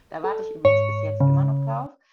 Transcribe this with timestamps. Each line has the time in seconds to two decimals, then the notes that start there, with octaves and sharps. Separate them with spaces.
0.24 A4
0.65 G#2 C#5
1.20 C#3